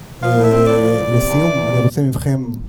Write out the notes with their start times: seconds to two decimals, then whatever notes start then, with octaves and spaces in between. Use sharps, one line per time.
0.22 F3 F5
0.36 A2
0.44 E5
0.51 C4
0.66 A2 D5
0.80 F3
0.96 A2
1.11 C3
1.25 E2
1.39 E3
1.54 E2
1.69 C3